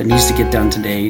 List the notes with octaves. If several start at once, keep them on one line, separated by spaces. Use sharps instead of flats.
C2 A3 F#4 C5 F#5 G#5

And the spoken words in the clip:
It needs to get done today.